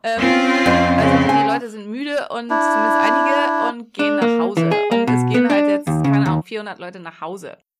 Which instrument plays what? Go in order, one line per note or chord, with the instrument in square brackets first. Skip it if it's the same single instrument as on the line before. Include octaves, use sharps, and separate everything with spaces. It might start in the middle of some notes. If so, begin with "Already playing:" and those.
[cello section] C4 C#4 F4
[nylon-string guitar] F2
[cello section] C#3 C4
[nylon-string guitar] G#5
[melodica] D4 E4
[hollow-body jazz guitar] D4
A#3
E3
G#4
A#3
B2
B3
D4
D#2
C#3
D#2